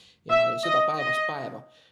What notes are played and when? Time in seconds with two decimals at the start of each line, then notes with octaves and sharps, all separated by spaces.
0.31 E5
0.64 D#5
0.98 D#5